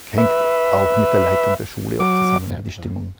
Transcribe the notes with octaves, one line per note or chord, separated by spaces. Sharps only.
B4 E5
F#3 D6